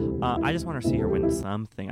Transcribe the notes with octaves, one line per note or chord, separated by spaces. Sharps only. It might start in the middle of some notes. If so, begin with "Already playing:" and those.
Already playing: E1 D2 C3 G3 E4 A4
E4
E1 D2 C3 G3 E4
A4
G4
E4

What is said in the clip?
Uh, I just want to see her win something.